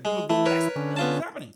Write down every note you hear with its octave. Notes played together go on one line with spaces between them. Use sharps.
G#3
E3 A3 E4
A#4 B4 C#5
D3 C#4
B3 F4 A5